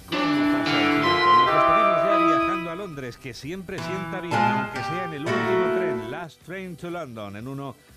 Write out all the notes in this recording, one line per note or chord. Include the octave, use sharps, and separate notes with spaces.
E3 G3 D4
D3 F6
D#2 D3 F4 C6 B6
E3 G4 D#5 E5 D6
E4 D#6
E3
G#3 F4 G#4 A5
G4
A3 A#3 E4 F#4